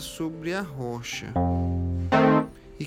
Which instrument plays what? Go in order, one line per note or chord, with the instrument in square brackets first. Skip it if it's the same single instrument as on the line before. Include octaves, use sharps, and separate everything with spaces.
[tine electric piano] F2
[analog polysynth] D#3 A3 C4